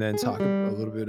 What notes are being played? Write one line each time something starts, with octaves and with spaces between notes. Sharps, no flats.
G#4
B3
A4
G3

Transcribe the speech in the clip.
then talk a little bit